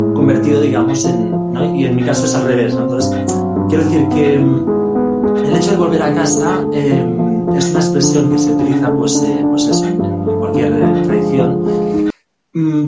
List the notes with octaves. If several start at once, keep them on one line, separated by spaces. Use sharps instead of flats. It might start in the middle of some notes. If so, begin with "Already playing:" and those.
Already playing: A2 G#3
A2
A2
E4
F3
F3
F3
B2
C4
B2
C4
G2
F#3
G2
D#3
B3
E4
G#3
B3
G#3
F3
G#3
D3
A3
A3
F3
F3
F3
F3
D3
D3
C#3
A3
D4
D4
F3
G2
A3
D3
F3
G#3
F3
G#3
D#4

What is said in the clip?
convertido, digamos, en. Y en mi caso es al revés. Entonces, quiero decir que em, el hecho de volver a casa em, es una expresión que se utiliza, pues, eh, pues eso, en, cualquier eh, tradición, mm,